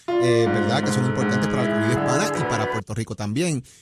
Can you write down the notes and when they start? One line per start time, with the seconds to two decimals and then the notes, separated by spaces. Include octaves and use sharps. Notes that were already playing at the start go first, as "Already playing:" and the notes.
0.08 F4 E5
0.12 D5
0.46 G#2 C5
0.83 G#2 B4
0.88 A4
1.21 G#2 G#4
1.60 E4
1.97 D3
2.34 D2 B4